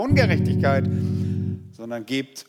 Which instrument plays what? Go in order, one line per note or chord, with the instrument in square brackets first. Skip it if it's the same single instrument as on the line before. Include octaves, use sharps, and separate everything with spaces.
[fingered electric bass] G2 A#2 D3 F#3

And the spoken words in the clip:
Ungerechtigkeit, sondern gebt